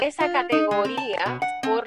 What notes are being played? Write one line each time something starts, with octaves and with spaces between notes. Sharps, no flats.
F4
D#4
G#3
C4
A5
B2
F#5
C4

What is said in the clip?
esa categoría, por